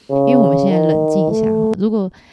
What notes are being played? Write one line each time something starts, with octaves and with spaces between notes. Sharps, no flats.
C#3
D#3
A3